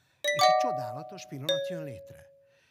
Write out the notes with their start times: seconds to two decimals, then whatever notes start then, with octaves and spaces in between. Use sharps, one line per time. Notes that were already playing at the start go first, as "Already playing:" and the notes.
0.24 D5 B6
0.39 D#5 F#5 D6
1.49 C#5